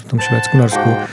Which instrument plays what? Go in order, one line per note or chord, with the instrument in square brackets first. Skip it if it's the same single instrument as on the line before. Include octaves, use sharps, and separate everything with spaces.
[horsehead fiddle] C5 F#5 [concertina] A5
[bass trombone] G#2 [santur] F3 F#4 D6 [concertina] G5